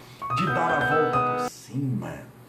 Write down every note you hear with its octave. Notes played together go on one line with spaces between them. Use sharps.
C#6
D#6
E6
D#3 G#3 B3 G6
G6
G6
E6
D#6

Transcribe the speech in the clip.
de dar a volta por cima,